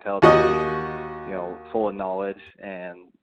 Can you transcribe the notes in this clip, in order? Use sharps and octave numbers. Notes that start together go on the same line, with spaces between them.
D#2 F#4 D#5